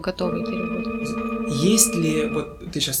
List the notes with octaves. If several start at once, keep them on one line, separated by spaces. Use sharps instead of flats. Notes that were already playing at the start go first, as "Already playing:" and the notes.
A3 A#3 D5 D#6